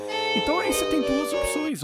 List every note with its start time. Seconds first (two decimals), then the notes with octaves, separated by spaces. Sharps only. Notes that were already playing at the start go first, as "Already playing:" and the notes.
Already playing: G#2
0.09 A4
0.64 G#2
0.71 G2 D#5
1.03 D5
1.33 F#2 C#5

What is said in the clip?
Então aí você tem duas opções.